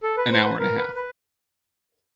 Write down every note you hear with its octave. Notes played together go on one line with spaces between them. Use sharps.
A4
B4
C5
B4
A#4
B4
B4